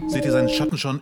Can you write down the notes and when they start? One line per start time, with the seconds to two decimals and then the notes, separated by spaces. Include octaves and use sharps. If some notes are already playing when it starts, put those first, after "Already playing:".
0.02 D#4
0.12 D5
0.23 C5
0.34 D#4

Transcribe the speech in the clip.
Seht ihr seinen Schatten schon?